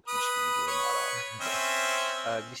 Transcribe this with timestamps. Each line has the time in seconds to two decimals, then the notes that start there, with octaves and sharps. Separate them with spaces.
0.08 B4 D#6
0.67 B4 C#5
1.41 C4 C#4 E5